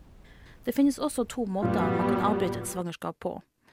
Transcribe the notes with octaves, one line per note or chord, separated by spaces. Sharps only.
F#2 A2 G3 B3 F4 F#4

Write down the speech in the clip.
Det finnes også to måter man kan avbryte et svangerskap på,